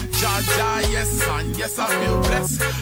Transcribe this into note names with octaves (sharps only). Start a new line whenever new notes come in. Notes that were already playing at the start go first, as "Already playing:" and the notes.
Already playing: F#4
G#4
F#3 C5
C5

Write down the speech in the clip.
Jaja, yes, and yes I feel blessed.